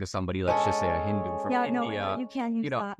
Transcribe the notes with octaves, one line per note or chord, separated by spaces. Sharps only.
G#3 C#4 A4 C#5